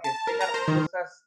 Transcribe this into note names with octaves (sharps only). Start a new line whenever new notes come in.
A5
A#4
A#5
C5
D#3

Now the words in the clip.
que tenga respuestas